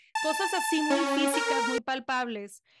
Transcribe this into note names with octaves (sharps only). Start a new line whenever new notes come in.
A5
C#4
A#4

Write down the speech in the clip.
Cosas así muy físicas, muy palpables,